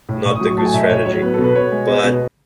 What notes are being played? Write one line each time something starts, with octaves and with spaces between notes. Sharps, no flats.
A2
A2 C#6
D#6
F#3
C#6
A3 A5
G#5
A2 E5
D#5
A2 C#5
F#3 C#5
B3 B4
B2 A4
B4
B2 C#5
G#3
B3 D#5
B2